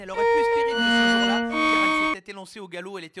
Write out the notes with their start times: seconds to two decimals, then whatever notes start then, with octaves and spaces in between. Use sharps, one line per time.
0.14 A#4
0.71 A#3 F#6
1.52 D#4 C#6